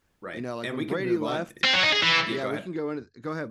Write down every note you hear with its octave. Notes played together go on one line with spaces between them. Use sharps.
C4
F#3
D#4
G#4
E3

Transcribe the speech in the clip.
Right. You know, like and when Brady left. Yeah, yeah we can go into go ahead.